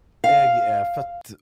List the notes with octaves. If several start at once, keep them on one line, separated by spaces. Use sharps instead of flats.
F5